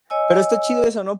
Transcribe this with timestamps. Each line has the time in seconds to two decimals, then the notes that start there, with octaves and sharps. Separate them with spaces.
0.10 C#5 D#5 G#5 E6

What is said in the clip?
Pero está chido eso, ¿no?